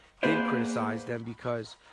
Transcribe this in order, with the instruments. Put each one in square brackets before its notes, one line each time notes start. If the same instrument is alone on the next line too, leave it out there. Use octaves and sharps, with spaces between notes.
[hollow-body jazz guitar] A#3 B3 G#4 B4 C5 D5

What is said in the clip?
did criticize them because